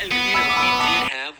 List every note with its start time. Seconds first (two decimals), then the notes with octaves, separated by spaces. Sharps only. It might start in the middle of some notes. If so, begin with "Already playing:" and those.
0.12 B3
0.34 B5 E6
0.49 D6
0.57 B5 E6
0.79 A5 D6